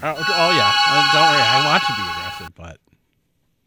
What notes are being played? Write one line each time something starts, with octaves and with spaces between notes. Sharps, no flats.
G#5 C#6 E6 F#6